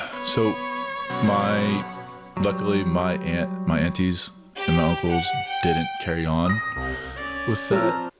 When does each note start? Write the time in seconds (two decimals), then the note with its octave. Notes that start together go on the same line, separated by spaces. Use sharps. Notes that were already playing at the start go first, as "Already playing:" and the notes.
0.13 B3 C#5
1.10 B2 F#3 C#4
2.37 F#3 G3
4.56 G4
5.11 F#5
5.50 G5
6.46 D#6 A#6
6.76 C2
7.16 C#4 D5
7.73 F3 C4 A#5 E6 F6